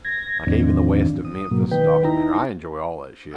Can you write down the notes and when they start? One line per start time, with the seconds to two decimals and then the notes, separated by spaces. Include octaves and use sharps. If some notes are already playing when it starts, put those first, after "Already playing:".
0.05 G#6 A#6
0.46 E2 A2 D#3 F3 C4 D4
1.25 D#6
1.51 G#2 B2 F#3 A#3
1.71 D#3 B4 G5
2.05 D#4 E4 A#5